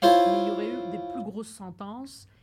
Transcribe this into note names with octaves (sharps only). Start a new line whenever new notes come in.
E4 F4 C5 C#5 F5